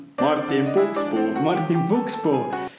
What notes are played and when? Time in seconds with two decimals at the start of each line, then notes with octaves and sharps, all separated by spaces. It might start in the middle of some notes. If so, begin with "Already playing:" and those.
0.18 C4 D4 D5
0.48 D3
0.66 D#5
0.77 G#3 E4 E5
0.96 D4 D5
1.06 F3
1.16 C4 C5
1.35 D#3 F#4 F#5
1.55 G4 G5
1.65 D#3
1.75 G4 G5
1.93 A#3 A4 A5
2.13 A4 A5
2.23 G3
2.33 G#4 G#5
2.52 C#3 F#4 F#5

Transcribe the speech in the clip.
Martin Pukspuu. Martin Pukspuu